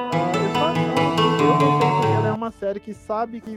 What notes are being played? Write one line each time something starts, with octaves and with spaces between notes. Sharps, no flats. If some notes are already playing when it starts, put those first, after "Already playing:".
Already playing: B3
E3
A4
B3
E3
E3
A3
D3
D3
F#3
A2